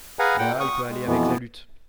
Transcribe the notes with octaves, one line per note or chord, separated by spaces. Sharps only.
G#4 B4 F5 F#5 G#5 A#5
A#2 F#5 G5
C#6 D#6
G#3
F2 B2 E3 B3